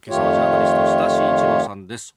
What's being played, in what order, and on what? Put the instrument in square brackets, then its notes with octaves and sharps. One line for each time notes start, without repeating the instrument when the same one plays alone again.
[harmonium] F2 D#3 A3 F4 G4 C#5